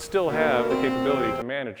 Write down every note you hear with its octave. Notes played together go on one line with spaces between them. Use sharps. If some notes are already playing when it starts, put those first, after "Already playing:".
B2 D3 A#3
C4
E2 C3 C4